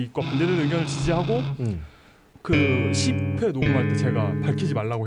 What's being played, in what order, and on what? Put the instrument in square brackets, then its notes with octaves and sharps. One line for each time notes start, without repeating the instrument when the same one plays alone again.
[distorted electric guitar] C#3 E3
[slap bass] G2 C#3
G#2 D3